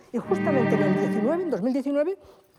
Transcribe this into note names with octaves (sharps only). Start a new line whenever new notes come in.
A2 D3 G3 A3 D#4 G4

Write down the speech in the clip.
Y justamente en el 19, en 2019,